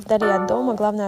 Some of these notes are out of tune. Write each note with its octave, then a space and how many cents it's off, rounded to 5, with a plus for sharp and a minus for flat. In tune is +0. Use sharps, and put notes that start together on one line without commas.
F#4 -30 A4 +15 D5 +0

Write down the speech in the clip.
вдали от дома. Главное—